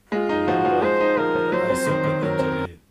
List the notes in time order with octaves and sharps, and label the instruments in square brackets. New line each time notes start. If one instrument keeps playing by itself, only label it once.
[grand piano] G#3 [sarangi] F4
[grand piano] D#4
[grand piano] F3 [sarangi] F#4
[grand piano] F3
[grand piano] G#3 [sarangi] C5
[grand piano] D#4
[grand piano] F3 [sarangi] A#4
[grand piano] F3
[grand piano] F#3 [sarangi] C5
[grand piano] C4
D#3
D#3
[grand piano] F#3 [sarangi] A#4
[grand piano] C4